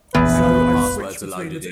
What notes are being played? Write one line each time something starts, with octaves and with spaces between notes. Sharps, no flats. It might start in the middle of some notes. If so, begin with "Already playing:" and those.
F1 A#1 E2 B3 B4